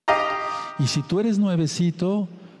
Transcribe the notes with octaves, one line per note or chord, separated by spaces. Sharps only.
G4 D#5 F5 A#5